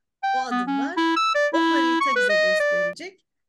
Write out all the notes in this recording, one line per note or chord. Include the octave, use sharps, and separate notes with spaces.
G5
B3
C#4
E4
E6
D5
E4
C#6
B4
D#5
D5